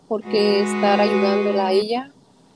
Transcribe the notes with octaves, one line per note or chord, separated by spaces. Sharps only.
G#3 F#4 B4